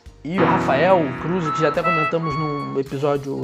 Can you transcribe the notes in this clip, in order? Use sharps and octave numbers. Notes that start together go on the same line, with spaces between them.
F#2 B2 E3
E6
E5
C#6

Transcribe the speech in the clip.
e o Rafael, Cruz, que já até comentamos num episódio